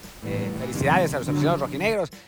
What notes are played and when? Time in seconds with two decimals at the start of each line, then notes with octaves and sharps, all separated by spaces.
0.23 A2 E3 G3 B3
0.74 F2 C3 D#3 G3
1.27 D3 F#3